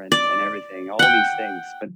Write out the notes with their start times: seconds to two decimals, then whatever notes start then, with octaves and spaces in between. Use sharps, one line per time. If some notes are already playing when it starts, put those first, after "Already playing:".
0.12 D5
0.99 F#5 G5